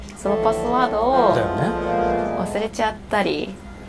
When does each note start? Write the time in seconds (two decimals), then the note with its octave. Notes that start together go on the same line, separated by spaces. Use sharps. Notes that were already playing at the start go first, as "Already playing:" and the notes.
0.25 A2 D3 E3 F3 A3
1.12 F3 G#3 A3 B3
1.76 A#2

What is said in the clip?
そのパスワードを忘れちゃったり